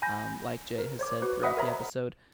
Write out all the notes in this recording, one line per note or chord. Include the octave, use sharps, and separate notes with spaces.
G#5 B5 G6 A#6
A#4
C5 C#5 D6
F#4 B4
D#5 E5 F#5 B5 D#6
A#4 C5 C#5 E5 A#5 B5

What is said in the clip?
Um, like Jay has said throughout the episode,